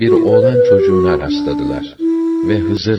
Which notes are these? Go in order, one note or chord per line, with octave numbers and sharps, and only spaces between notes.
F#4
E4
B4
C5
B4
B4
G4
F#4
D4
E4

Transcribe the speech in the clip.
bir oğlan çocuğuna rastladılar ve Hızır